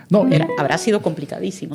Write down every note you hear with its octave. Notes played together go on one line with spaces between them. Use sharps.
C4
C#5
E4
B4
F#4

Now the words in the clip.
No, habrá sido complicadísimo.